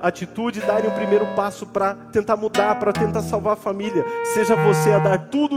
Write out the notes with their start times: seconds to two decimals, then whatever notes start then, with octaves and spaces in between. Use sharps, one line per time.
0.61 G3 C5 C#5 E5
2.54 B3 D#5 F#5
2.95 E2
3.84 A#4
4.56 D#3